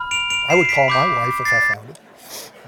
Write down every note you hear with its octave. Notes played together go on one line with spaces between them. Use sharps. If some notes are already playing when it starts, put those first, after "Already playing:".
Already playing: B5 F6
D7 F7
D7 F7
C7 E7
B6 D7
B5 D6 G6
A6 C7